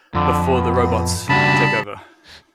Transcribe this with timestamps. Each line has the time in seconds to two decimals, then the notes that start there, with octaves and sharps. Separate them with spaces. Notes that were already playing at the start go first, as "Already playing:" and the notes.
0.15 F2 D3
0.51 B3
1.29 C#3 G3 D4 F#4 A5 B5